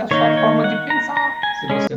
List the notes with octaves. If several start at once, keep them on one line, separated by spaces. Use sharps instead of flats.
D#3 A#3 D#4 C#5
C#5
F#5
A#5
A#5
G#5
G#3 C#4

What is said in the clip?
é a sua forma de pensar. Se você